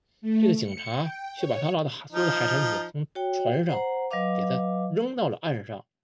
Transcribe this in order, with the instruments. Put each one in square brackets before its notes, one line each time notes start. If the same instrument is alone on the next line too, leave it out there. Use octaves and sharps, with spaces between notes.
[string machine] A3
C#7
G5
C#5
[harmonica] F3 D#4
[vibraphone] F#4 C#5 G5
C5 F#5 A#5
F#3 B4 D#5 F5 D6